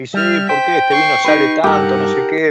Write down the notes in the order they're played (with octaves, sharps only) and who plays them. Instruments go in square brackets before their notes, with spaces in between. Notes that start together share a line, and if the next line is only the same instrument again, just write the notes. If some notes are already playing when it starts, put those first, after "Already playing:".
[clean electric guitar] G3 [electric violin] E5 F6
[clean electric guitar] C5 [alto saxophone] G5 [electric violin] B6
[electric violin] C#6 C7
[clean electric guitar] D#4 G4 B4
[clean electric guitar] G2 [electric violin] D#4 F#5 [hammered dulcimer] G4 A4 [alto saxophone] A#4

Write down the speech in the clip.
dice, ¿por qué este vino sale tanto? No sé qué,